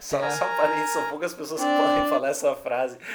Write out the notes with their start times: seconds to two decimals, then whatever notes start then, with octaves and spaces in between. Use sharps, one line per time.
0.22 A#4 G#5 A#5
1.59 C4 D4 D5